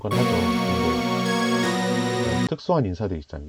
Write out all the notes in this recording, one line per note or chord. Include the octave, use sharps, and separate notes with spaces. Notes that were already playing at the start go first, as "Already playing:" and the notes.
B2 F#3 A#3 C#6
G#6
A#2 F#3 B3 A#6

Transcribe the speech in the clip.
건 하죠. 근데 뭐 특수한 인사들 있잖아요.